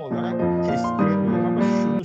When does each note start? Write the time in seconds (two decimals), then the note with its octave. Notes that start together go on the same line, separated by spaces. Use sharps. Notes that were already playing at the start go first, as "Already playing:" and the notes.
Already playing: D#5
0.10 A#2 F3
0.32 C5
0.39 F2 F3 D#5
0.58 D#5
0.69 A#2 F3 F5
0.84 C6
0.99 G2 D#3 G3 D#6
1.28 A#2
1.33 F3
1.58 A#2 G3